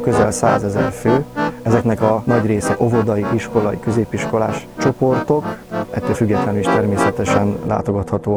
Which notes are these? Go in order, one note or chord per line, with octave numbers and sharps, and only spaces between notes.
E2 C3 E3 G#3 B3
C3 D#3 G3 C4
C3 D#3 G3 C4
E3 A3 D4
E3 A3 D4
B2 F#3 B3
B2 F#3 B3
E3 G#3 C4 D#4 G4
E3 G#3 C4 D#4 G4
A#2 F#3 A3 C#4
A#2 F#3 A3 C#4
G2 D3 G3 A#3
G2 D3 G3 A#3
C#3 E3 A3
C#3 E3 A3
A2 E3 G3 A#3 D#4
A2 E3 G3 A#3 D#4
G#2 F3 A3
G#2 F3 A3
C#3 F#3 B3
C#3 F#3 B3
F3 A#3 C#4 E4 G4
F3 A#3 C#4 E4 G4
G#2 D#3 G3 C4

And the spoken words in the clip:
közel 100 ezer fő. Ezeknek a nagy része óvodai, iskolai, középiskolás csoportok, ettől függetlenül is természetesen látogatható